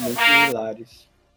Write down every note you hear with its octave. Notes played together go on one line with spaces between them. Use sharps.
A#3